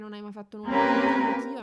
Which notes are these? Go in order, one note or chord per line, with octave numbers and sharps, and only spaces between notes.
A#3 C4 C#4 G4 A#4 B4